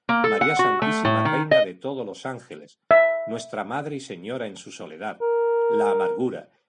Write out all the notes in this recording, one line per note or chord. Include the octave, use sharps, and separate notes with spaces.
A#3
A4
F#5
F#4
A3
A2
D#3
D#5
E5
A#4